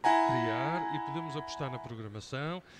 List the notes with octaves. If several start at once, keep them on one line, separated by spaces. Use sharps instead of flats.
E4 F#5 G#5 A#5